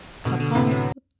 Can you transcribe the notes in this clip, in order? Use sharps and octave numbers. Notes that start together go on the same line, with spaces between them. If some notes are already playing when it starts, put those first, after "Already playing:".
B2 D3
D3
A2 C3 B3
F#3